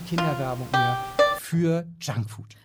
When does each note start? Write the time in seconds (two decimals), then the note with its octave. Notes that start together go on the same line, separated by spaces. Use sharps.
0.18 F4
0.74 G4
1.19 D5